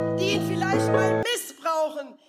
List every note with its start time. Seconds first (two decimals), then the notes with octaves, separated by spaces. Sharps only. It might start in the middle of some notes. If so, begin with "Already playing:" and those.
Already playing: A2 E3 B4 D#5
0.32 A2 E3
0.73 A2 E3 A4 C#5
0.88 D#5
0.93 A4 C#5